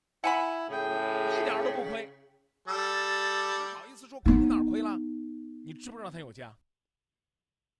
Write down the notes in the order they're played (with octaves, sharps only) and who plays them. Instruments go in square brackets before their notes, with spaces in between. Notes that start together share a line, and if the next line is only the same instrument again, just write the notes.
[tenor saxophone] E4 [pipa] F#5 G#5 B5
[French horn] A2 [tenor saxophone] C#3 [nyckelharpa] G#4 G5
[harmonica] G3 A4
[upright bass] B3 D#4